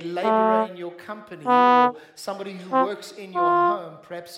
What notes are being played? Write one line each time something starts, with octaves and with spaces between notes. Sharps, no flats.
A3
B3
C4
F4